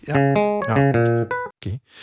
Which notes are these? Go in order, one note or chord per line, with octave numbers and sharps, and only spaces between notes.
C#3
G#3
C#5
C#3
A#2
B4